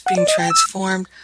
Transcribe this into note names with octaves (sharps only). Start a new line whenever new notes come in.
F#5
D5
D#5
G5
E6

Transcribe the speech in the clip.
being transformed